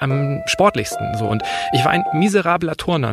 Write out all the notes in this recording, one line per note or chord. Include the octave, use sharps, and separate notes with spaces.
E5
F5
F5
G5
F5
F5
F5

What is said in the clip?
am sportlichsten. So und ich war ein miserabler Turner.